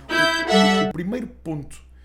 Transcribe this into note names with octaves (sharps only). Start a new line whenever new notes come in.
E4 G6
G3 A4 E5 F#5